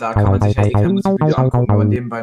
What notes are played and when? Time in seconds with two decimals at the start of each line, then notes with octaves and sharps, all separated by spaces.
0.16 G#2
0.26 G2
0.41 G#2
0.58 G#2
0.74 G#2
0.85 F3
0.90 G3
1.05 G3
1.21 D#3
1.38 C3
1.54 B2
1.69 G#2